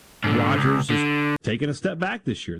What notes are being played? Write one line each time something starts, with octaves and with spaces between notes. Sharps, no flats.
G#2 D3
C#2
D3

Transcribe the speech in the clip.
Rogers is taking a step back this year.